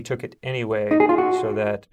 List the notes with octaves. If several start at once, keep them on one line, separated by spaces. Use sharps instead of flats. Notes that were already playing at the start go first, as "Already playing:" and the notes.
D#4
G#4
F4
F#4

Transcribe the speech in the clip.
took it anyway so that